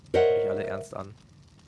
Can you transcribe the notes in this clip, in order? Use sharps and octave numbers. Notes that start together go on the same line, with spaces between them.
A#4 C5 C#5 D#5 E5 F#5